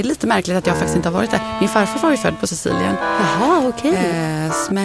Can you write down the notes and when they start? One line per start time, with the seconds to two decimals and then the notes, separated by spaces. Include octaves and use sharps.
0.64 D#2 A#3
1.27 A3
2.69 C4 F4 C5 C#5
3.00 G#3 E4 B4 D5 G5 G#5
3.38 A#3
4.49 D4 E4 F#4 A4 A#4 D5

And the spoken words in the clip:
är lite märkligt att jag faktiskt inte har varit där. Min farfar var ju född på Sicilien, Jaha, okej. eh, s- men